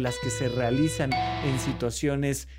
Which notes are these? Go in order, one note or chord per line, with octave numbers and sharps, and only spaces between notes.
B4
A2
F3 E4 F#5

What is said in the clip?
las que se realizan en situaciones